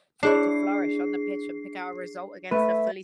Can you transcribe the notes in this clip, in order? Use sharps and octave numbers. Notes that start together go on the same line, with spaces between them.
D4 E4 G#4 C7
A3 B4 E5